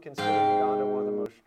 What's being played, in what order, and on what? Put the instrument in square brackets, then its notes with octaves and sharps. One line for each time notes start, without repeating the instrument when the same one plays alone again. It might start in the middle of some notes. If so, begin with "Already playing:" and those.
[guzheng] G#2 F5 G5